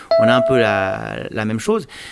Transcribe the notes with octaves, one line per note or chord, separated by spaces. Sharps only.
E5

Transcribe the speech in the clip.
on a un peu la, la même chose.